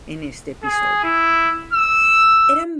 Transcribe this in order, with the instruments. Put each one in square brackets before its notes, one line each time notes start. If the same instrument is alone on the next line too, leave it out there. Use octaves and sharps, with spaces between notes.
[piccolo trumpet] G#4
E4
E6